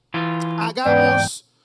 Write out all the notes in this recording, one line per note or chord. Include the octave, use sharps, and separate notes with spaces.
E3 F4
E2 G#2 B3 D5 G5